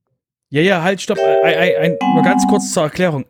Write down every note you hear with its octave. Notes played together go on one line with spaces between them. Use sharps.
G4 A#4 C#5 E5 G5
A#4 C#5
G3 B3 C4 F#5 G#5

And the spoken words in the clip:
Ja, ja, halt, stopp. Ein, ein, ein, nur ganz kurz zur Erklärung.